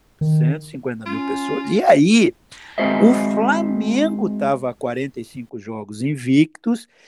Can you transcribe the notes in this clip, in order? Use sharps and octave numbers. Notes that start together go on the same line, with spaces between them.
D#3
C#4 F4
G#3 C4 F#4 C5 D#5 E5